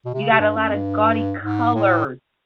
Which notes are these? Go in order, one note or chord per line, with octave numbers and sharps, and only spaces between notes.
B2
C3
C#3
C3
G2
F#2
G2
G#2
A2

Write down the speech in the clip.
You got a lot of gaudy colors,